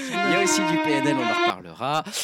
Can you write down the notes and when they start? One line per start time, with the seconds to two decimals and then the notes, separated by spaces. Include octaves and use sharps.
0.13 F4
0.47 D#4
1.18 F4